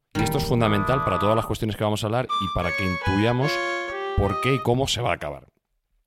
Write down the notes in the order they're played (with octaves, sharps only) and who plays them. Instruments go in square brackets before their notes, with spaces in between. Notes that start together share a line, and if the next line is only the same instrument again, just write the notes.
[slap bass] E1 E2 A#2 [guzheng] D#3 G3
[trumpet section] D4 E4 D#6
[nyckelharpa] D6
C#5 C#6
B4 G#5
F4 C#5
G4
D#5